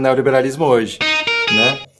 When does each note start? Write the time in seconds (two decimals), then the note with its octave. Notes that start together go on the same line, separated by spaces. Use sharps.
1.02 D#4
1.28 A#4
1.48 G#4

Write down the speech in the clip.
neoliberalismo hoje. Né?